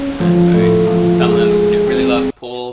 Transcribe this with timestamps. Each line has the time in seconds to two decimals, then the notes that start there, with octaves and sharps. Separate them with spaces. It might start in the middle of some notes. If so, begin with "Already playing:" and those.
Already playing: C#4
0.20 F3
0.53 A2
0.87 F3
1.20 G#3
1.54 G#3
1.87 C4